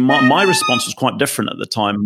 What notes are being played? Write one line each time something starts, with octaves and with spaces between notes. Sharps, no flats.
D#5
A5
D#6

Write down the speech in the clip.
My, my, response was quite different at the time.